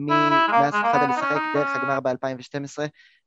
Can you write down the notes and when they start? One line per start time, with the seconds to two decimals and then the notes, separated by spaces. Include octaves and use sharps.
0.10 E4
0.31 E4
0.48 G#3
0.52 A#3
0.73 G#3
0.83 A#3
0.93 B3
1.08 B3
1.17 D#4
1.21 C#4
1.35 D#4
1.55 C#4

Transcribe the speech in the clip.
מאז שהתחלת לשחק דרך הגמר ב-2012